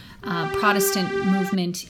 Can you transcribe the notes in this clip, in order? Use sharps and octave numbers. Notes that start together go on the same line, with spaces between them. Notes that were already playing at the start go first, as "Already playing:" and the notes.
G4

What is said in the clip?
uh, Protestant movement